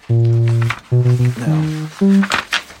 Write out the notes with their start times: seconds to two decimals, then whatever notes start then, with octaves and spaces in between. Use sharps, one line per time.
0.09 A#2
0.92 B2
1.05 B2
1.19 B2
1.46 D#3
2.01 G3